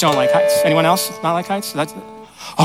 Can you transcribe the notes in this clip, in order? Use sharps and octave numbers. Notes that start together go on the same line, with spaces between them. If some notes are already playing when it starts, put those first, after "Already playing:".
A3 D5